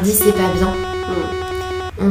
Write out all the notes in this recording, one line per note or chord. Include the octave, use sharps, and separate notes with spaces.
F#4
F#4